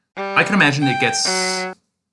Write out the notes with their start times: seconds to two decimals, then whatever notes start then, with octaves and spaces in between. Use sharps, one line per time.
0.17 G3
0.82 G5
1.24 F#3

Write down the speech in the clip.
I can imagine it gets